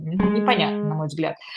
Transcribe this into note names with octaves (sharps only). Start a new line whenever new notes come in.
G#3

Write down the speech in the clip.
ну, непонятно, на мой взгляд.